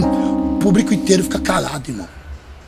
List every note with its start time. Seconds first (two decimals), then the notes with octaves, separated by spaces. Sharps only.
0.01 G3 C4 C#4 D#4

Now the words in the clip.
O público inteiro fica calado, irmão.